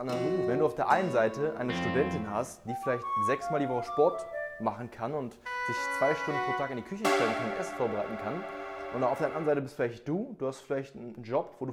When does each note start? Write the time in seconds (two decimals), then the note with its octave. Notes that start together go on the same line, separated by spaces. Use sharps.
0.09 F2 F#4
0.90 A2 C#5
1.69 F2 C4
2.68 G5
2.83 D6
3.02 C#6
3.40 F5
3.87 D6
4.13 E5
4.32 D5
5.46 B4
5.76 C#4
6.28 F#4
7.05 D4 G4 C#5 E5 F5